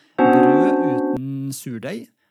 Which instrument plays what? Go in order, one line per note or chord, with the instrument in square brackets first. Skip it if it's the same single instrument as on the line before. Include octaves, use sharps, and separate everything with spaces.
[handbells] B3 C#4 D4 F#4 C5